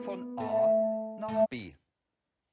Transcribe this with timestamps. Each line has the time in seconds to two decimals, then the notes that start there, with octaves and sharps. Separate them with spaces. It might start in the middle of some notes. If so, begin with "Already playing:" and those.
Already playing: B3
0.40 A3
1.28 A3